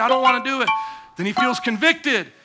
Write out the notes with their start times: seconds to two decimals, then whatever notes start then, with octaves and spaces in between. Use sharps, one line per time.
0.09 C5 F#5 C6
0.25 C6 F6 C#7 D7 E7
0.67 A5 C#6 D7 G7
1.37 F#5 C#6 F6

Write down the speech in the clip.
I don't want to do it. Then he feels convicted